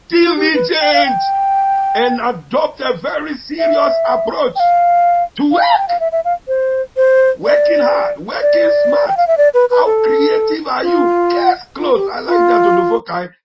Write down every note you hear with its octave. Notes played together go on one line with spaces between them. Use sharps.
F4
G4
B4
G5
F5
G5
E5
G5
F5
F5
G5
F5
E5
E5
F5
C5
C5
D5
D5
G5
F5
E5
D5
B4
B4
A4
F4
F4
G4
F4